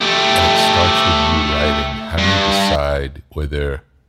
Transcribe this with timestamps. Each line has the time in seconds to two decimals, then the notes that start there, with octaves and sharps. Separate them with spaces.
0.01 A3 G4
2.18 G2